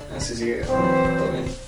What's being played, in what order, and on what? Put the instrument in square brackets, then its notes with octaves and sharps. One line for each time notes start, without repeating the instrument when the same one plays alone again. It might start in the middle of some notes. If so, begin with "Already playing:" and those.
[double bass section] E3 F#3 C4 [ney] C5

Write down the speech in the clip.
así sigue grabando. Todo bien.